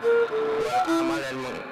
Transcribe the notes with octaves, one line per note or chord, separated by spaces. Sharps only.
A#4
A4
F#5
E4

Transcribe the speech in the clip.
Wal amal dan,